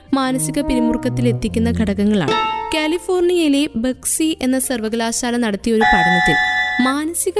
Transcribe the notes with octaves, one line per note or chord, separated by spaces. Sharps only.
D#3
D#4
B2
F2
A4 A#5
F#5 G#5 A6 B6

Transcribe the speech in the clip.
മാനസിക പിരിമുറുക്കത്തിൽ എത്തിക്കുന്ന ഘടകങ്ങളാണ്. കാലിഫോർണിയയിലെ ബക്സി എന്ന സർവകലാശാല നടത്തിയ ഒരു പഠനത്തിൽ മാനസിക